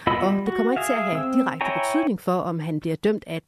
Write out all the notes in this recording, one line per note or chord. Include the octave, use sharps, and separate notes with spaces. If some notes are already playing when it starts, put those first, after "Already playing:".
B3 F4 D#5 B5 E6
G3
F#4
G#4 E5 F5
C4 E6
E4 C#5 G5 G#5 A#5